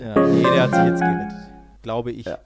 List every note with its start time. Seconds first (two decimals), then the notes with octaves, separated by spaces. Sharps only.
0.16 C#3 F3 G#3 C#5 D#5
0.44 C5 D5
0.73 F3 G#3 C#4 F5 G5
1.01 F#5 G#5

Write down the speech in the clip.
Ja, nee, der hat sich jetzt gerettet. Glaube ich, Ja.